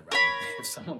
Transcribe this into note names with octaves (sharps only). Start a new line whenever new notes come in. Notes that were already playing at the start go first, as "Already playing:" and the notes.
A#4 C#5 B5